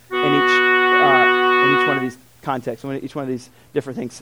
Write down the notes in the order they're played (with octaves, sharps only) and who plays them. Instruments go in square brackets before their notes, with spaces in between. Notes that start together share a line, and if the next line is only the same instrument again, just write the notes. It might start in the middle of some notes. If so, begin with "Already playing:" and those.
[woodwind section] B3 F#4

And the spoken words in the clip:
in each, uh, in each one of these contexts, in each one of these different things.